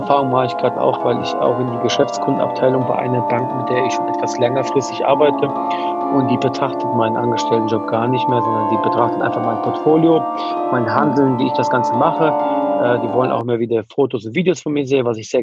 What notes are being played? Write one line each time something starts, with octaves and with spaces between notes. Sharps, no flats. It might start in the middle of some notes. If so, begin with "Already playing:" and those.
Already playing: G#3 F5
E3
C4
A2
G#3
E3 F#5
F5
C4 F#5
B2 F5
A#3 E5
G3 F5
E5
D4 D#5
E5
B2
A#3
D5
G3 D#5
D4
A2
A#3
F3
D4
A2
A#3
F5
F3 E5
D4
C#3
A3
D#5
F3 D5
D4
C#3 D5
A3
F3
D4
E3
D4
A3 D5
E3
E3
D4
A3 C5
C#5
E3
C5
F3 C5
D#4 F5
A#3 G5
F#5
F3 G5
F#5
F3 F5
D#4
A#3
F3
D#5
D3 E5
A3
F#3 E5
D3
D3
A3 D#5
E5
F#3 F5
D3 F#5
F#5
C#3 F5
G3 E5
E3 F5
C4 F#5
G5